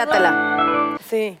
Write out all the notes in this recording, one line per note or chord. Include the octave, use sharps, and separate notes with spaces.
A2 E3 D4 F#5
E5
B4
D5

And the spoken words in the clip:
Quítatela. Sí.